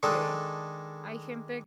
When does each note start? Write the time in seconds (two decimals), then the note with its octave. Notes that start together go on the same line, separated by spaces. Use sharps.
0.03 D#3 G#3 D4 A4